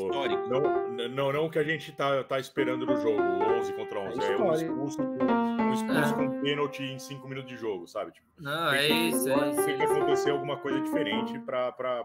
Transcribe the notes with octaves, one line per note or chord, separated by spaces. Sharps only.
F4
F4
G4
G4
F4
G4
D#4
D4
F4
A4
G4
A4
G4
F4
D#4
C4
C4
A#3
A3
C4
A#3
A3
A#3
C4
A#3
C4
D4
G4
A4
G4
F4
G4
F4
D#4
D4
A3
A#3